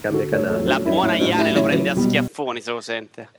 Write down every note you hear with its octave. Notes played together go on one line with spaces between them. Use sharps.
D3
F#4 A4
A2 A4 C#5
A4 C#5
F#3
D4 F#4
F#3
C#4 E4
A2 C#4 E4
D4 F#4
A2
E4 G4
F#3
C#4 E4
F#3
B2 G3 B3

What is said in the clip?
cambia canale. La buona Iane lo prende a schiaffoni se lo sente.